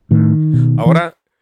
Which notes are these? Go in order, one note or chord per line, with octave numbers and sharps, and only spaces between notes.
A2 D#3
B2
E3